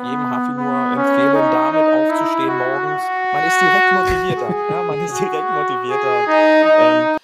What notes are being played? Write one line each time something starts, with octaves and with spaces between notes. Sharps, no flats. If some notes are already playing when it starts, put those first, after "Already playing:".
Already playing: B3
B3
C#4
D#4
D#4
E4
F#4
F#4
G#4
F#4
G#4
D#4
D#4